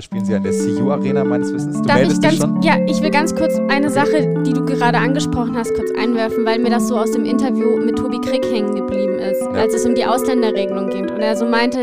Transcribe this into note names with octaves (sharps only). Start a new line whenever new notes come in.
G3
G3
A4
D4
G3
G3
A4
D4
D4
D3
A3
F#3
D4
D3
A3
F#3
C5
A3
G4
C4
C5
A3
G4
C4
A4
E3
D4
B3
A4
E3
D4
B3
C4
C4
A4
F#4
C4
C4
A4
F#4
A3
A3
A4
D4
A3
A3
A4
D4
B3
B3
C5
F#4
B3
B3
C5
F#4
C5
B3
A4
F#4
C5
B3
A4
F#4
D5
B3
B4
E4
D5
B3
B4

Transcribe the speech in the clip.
spielen sie ja in der CU Arena meines Wissens. Du Darf meldest ich ganz, dich schon? Ja, ich will ganz kurz eine okay. Sache, die du gerade angesprochen hast, kurz einwerfen, weil mir das so aus dem Interview mit Tobi Krieg hängen geblieben ist, ja. als es um die Ausländerregelung ging. Und er so meinte,